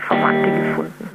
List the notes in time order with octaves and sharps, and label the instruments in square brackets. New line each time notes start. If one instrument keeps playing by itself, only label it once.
[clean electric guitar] D#2 G3